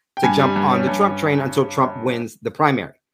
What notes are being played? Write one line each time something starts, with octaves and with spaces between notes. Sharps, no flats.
G5
G2 G#5
G3
G2
C#4
G2